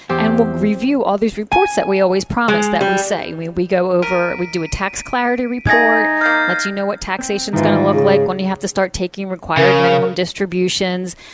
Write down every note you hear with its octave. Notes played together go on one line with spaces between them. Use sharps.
E2 C4 G4
G#5
G#3
G3
A#4 B6 D7 D#7
G#3 A3 D#4 G#4 G#6 A#6
C3 A#3 F6 G6 A6 C7
C4
G#2 D#3 E3 F4
C#3 G#4
C#3 A#4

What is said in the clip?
and we'll review all these reports that we always promise that we say. We, we go over, we do a tax clarity report, lets you know what taxation is going to look like when you have to start taking required minimum distributions.